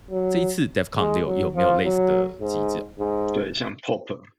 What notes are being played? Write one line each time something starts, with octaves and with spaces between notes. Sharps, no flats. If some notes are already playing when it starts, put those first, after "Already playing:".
F#3
G#3
F#3
F3
F#3
G#2
G#2